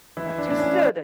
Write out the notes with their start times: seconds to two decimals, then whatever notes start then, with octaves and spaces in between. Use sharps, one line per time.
0.17 E3 E4
0.38 D4
0.49 A2 D4
0.59 C#4